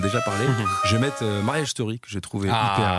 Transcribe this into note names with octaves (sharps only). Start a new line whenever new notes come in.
D#5
E5
G4
D#6
D#5
C#4
C#4